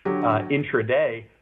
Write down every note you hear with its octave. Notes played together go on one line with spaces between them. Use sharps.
D3 F#3 G4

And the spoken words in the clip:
uh, intraday,